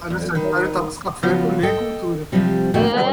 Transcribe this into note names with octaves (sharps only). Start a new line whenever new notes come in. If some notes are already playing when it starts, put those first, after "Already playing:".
E2
D#3 B4
C#3 F3 B3 F4 F#4
A4 D#5 G5
C3 D#3 F3 G3 C4
E2 B2 D3 A3 F#4 G5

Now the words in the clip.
Olha, essa história Tapas Café também é cultura. É.